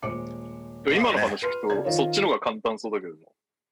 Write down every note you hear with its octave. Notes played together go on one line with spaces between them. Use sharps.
D#1 G#3 C5 D6 C#7
B4 C6 F6
C#3 D5 G#6
D#3 D#4 F4 A#4 C5 C#5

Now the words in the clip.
ど、今の話聞くと、そっちの方が簡単そうだけどね。